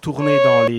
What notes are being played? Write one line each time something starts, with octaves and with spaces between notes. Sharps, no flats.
C#5